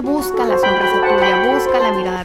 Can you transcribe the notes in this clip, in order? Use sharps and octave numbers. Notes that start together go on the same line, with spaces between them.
F#4
F#4
A4
C5
F#4 G5 B5
F#4 G5 B5
A4
C5 F#5 A5
F#4 G5 B5
F#4
A4
C5
F#4 A5 C6
F#4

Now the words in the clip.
busca la sonrisa tuya, busca la mirada